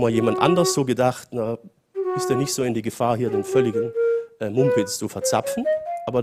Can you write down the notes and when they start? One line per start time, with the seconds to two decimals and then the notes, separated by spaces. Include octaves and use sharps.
0.11 F#4
1.95 G4
2.03 F#4
3.26 G#4
3.31 G4
3.47 F#4
3.51 G4
3.73 A#4
3.94 A#4
4.58 B4
5.21 C5
5.43 C#5
5.65 D#5
5.86 F5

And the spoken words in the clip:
mal jemand anders so gedacht, na, bist du nicht so in die Gefahr, hier den völligen äh, Mumpitz zu verzapfen? Aber